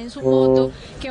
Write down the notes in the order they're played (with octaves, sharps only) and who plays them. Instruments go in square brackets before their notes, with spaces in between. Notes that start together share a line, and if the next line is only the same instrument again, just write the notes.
[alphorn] C3